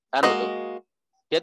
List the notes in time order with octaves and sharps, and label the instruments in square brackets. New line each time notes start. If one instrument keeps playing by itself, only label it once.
[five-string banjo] G#3 A#3 F#4 D#5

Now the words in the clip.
anu tuh. Dia